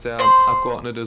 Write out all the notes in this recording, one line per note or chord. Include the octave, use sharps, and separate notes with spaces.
C5 B5 C6